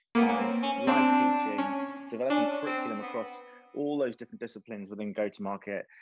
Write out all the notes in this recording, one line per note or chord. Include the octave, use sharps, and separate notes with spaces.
A#3 B3
C#4
C4
C#4
C4 D4
C#4
C#4 D4
C4
B3